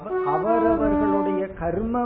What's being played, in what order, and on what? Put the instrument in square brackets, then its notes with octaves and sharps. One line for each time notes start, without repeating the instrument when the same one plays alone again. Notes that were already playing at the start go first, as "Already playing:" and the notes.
[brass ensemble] F#4
E4
D4